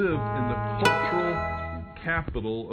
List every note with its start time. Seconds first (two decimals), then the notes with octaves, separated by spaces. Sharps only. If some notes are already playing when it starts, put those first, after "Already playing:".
0.12 A2 G#3
0.85 B4 E5 G#5 E6
1.37 E2